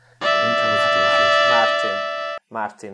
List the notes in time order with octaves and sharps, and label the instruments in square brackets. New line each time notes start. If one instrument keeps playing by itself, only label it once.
[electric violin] D5 E5